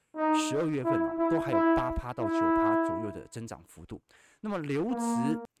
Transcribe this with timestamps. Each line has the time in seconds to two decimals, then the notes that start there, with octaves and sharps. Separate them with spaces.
0.16 D#4
0.84 E4
1.18 E4
1.52 E4
2.20 E4
4.90 A#3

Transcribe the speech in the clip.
十二月份哦，都还有八趴到九趴左右的增长幅度，那么留职